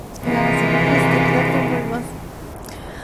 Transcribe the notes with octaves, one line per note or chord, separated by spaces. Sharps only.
C3 E3 F3 G#3 A#3